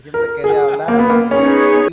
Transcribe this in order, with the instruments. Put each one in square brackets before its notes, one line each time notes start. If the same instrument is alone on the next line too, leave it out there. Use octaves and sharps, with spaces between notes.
[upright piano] A#4
G#4
A#3
B3
A#3
[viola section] B3 D#4 G#4 C#5 [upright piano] C#4